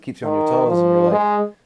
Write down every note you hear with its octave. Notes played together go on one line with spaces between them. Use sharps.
D#3
F3
G#3